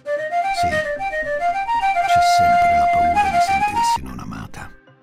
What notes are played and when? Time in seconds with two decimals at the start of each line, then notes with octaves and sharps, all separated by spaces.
0.06 D5
0.18 D#5
0.31 F5
0.43 G5
0.56 F5
0.71 D#5
0.84 D5
0.99 G5
1.12 D#5
1.25 D5
1.40 F5
1.54 G5
1.67 A#5
1.81 G5
1.95 F5
2.03 G5
2.08 F5
3.15 G#5
3.24 G5
3.32 F5
3.47 G5
3.60 G#5
3.75 A#5